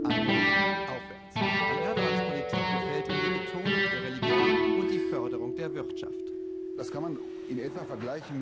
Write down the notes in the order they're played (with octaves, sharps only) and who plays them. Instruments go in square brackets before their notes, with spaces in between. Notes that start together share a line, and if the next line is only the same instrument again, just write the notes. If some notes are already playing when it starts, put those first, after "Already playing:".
Already playing: [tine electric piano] D4 E4 A4
[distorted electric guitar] A3
G3
A3
[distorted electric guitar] G3 [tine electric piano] G4
[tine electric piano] A4
B4
[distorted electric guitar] F#3 [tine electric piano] D5
[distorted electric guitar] F#3 [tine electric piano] C5
[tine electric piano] A4
G4
G4
[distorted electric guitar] F#3
G3
[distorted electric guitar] A3 [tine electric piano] F#4
[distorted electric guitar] B3
[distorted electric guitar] A3 [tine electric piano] E4